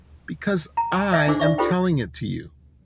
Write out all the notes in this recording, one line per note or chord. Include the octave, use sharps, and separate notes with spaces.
A#5
G#5
D#5 E5 G#5 D6 E6
D4 D#4 C5 D6 E6
D5 E5 C#6
F4 G4 A4 B4 C5 G5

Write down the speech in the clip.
Because I am telling it to you.